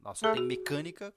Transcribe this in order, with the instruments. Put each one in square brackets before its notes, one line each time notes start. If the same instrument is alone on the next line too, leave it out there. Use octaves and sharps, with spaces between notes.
[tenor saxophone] A3 [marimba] G#4
[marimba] F#4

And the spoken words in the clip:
ela só tem mecânica.